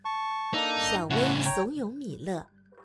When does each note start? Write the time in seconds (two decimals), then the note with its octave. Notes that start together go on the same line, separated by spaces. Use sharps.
0.05 A5 C#6
0.54 A#3 D4 D#4 A4
1.10 A2 C#3 A3 E4 F#5
1.45 C#5 G5 A#5